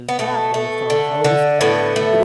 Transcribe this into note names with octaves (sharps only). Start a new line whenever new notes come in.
B3
B2 A3
A3
D3
D3
A2 B3
A3